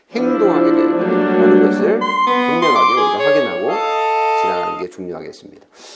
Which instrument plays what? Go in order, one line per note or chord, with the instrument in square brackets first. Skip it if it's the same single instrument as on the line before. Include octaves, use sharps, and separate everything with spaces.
[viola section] F3 D4 E4
F#3 G3 A3 A#3 D4 F#4
[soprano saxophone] C6
B3
C6
D6
G#4
C#5
[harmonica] A4 D#5 F5